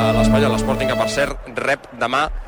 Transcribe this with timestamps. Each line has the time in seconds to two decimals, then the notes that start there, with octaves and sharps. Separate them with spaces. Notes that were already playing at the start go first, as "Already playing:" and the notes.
Already playing: A2 A3 D4 E5
0.35 A4
0.76 E5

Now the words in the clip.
l'Espanyol. L'Sporting que, per cert, rep demà